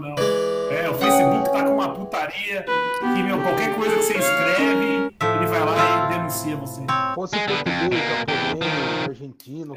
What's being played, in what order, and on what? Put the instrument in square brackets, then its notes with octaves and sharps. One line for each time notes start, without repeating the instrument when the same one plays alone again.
[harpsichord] E3 G#3 [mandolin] D5
[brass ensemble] C#4 [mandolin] F#5 G5 D#6
[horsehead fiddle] B4
B3 G4
G4
G#4 A4
C#5 F5
C#4 A#4
[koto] A2 F3 E5
C4 E4 F4 A4
C4 C#5
[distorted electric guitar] G#3
D3 B3
F2
B2 A#3
E2 G4
D#3 F3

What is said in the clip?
não. É, o Facebook tá com uma putaria que, meu, qualquer coisa que você escreve, ele vai lá e denuncia você. Fosse português, japonês, argentino,